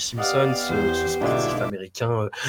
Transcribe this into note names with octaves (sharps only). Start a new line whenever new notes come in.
B3 G4 D5 D#5 F5 F#5 D#6
E2 C5
B1 G#2 D3 D4 F4 D#5 E5 D6